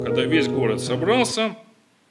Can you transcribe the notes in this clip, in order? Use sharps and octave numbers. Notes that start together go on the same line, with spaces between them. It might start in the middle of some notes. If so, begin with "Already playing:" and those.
Already playing: E2 B2 G#4
A#4
B2
G#4
B2 G#4
B2